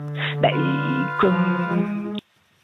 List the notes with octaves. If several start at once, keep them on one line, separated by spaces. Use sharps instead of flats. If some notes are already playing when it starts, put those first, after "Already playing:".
Already playing: D3
F4 B4 F5
F3
G#3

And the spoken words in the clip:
Bah, comme